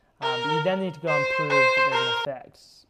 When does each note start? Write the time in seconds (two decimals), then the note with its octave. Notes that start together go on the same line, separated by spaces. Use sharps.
0.22 A#4
1.07 C5
1.50 C5
1.92 A#4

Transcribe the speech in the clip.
um, but you then need to go and prove that there's an effect.